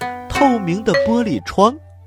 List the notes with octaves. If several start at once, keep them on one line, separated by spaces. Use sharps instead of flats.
B3
C4 F#4
C#5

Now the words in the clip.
透明的玻璃窗。